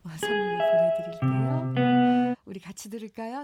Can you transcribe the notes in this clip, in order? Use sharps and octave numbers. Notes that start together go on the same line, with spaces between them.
G#4
E5
C3
B3